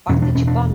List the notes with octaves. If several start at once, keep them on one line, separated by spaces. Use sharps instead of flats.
E2 B2 C#4
D4
C#4
D4